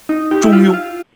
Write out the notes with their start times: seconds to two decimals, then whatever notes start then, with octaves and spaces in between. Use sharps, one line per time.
0.09 D#4
0.31 G4
0.43 E4
0.53 F4
0.74 F4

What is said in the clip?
中庸，